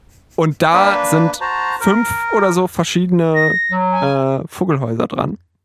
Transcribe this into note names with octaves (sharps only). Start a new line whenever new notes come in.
A#3 D4 B4
F#4 C5 A5 A#5
A#4
A#6
F#3
G#5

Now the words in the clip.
Und da sind fünf oder so verschiedene äh, Vogelhäuser dran.